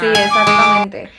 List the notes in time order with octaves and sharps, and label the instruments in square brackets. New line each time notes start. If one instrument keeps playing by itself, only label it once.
[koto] G#5
[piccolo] D6
[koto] G#3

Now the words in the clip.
Sí, exactamente.